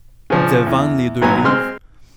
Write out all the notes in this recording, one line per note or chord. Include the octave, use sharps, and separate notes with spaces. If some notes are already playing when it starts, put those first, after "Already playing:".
C#3 F3 D4
E2
G#1 A#2 F#3 B4 G#5 A#5
G#3 C4 C6 F6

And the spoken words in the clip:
de vendre les deux livres,